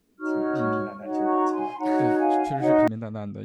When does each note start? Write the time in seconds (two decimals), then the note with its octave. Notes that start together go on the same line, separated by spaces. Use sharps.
0.19 D#4 F#4 C#5 C#6 F6
0.58 C#6 F6
0.99 D#4 F#4 C#5
1.25 A#5 C#6
1.51 G#5 C6
1.78 D#4 F#4 C#5 F#5 A#5
2.10 A#5
2.18 F5 G#5
2.50 F5
2.58 D#4 F#4 C#5 D#5 F#5